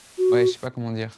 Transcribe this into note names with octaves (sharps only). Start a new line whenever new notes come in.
F#4